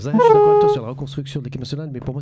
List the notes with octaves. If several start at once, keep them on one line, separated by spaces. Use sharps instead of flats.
A3
B4
A#4
A4
G#4